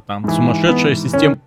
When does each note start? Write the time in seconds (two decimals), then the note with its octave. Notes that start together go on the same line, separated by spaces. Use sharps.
0.24 G#2 E3
0.68 B3
1.13 D#3 C#4